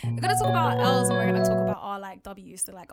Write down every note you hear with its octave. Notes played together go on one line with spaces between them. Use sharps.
A#2
F#5
A#2 C#5
B4
B4
F#3 C#5
C#5
F#3
E5